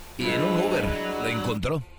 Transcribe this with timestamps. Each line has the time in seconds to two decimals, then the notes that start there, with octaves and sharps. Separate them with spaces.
0.20 G2 F3 G#3 E4 B4
0.88 F#3 G3 D4